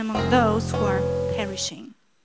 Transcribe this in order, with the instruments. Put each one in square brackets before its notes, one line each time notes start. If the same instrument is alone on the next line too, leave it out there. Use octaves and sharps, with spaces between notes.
[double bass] F1 [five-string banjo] C4 G#4 A#4
[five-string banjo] C#4 [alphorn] B4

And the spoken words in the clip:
among those who are perishing.